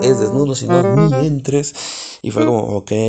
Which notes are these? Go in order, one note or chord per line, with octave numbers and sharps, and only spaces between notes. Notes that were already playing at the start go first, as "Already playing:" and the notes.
Already playing: G3
F3
G3
G#3
C4
D#4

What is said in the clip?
es desnudo, si no, ni entres. Y fue como, ok,